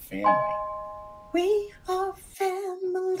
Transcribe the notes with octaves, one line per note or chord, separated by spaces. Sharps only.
D#5 G#5 C6